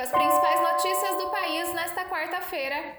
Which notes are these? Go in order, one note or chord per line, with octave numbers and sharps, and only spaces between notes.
D5 F#5 C6